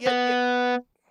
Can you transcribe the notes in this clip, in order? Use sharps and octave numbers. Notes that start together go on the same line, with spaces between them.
B3